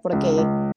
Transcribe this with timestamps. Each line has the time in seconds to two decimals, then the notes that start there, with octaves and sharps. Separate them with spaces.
0.12 C#2
0.37 C#2